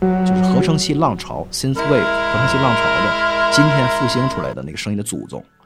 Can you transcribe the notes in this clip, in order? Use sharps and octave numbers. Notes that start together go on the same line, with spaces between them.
F#3
G#3 E4 A#4